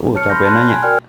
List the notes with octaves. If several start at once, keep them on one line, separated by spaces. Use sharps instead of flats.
C#5 A5 F6 C#7
B5 C6 F6 G6 A#6
A5 B5 C6 F#6
G#5 G#6
F#4 A#4 D5 G5 F6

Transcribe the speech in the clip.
Oh capek nanya.